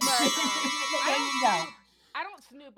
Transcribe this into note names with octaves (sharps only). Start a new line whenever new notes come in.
B5 C#6 D6 E6 A#6 C7